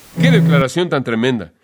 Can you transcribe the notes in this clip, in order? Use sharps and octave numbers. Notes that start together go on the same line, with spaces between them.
C#3 E3